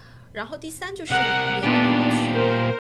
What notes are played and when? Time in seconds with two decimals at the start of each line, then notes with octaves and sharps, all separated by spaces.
1.11 C2 A#4 F#5
1.63 A#2 B3 D4 D#4 G4
2.30 A#4 C5